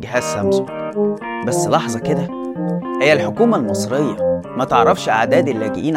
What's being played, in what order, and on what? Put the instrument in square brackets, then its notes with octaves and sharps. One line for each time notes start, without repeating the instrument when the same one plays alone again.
[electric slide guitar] D#3 G3 A#3 D#4
[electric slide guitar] C3 [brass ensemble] G3
[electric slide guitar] D#3 G3 A#3 D#4
[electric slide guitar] D#3 [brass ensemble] G#3
[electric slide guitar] A#3 F4 A#4
[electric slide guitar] D#3 [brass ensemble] F3
[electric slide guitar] A#3 F4 A#4
[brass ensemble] C#3 [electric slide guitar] F3
[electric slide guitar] C4 F4
[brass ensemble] D#3 [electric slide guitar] F3
[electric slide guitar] C4 F4
[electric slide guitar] G#2 [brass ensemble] F3
[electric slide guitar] D#3 G#3 C#4
[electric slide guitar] G#2 [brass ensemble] G3
[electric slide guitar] D#3 G#3 C#4
[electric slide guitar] F2 [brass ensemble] C4
[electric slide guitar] C#3 G3
[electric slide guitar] F2 [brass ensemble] A#3
[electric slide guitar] C#3 G3
[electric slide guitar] A#2 [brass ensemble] C4
[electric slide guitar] G3 C4